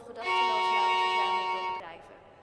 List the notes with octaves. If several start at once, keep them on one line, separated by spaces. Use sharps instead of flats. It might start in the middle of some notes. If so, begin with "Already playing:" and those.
F#4 A#4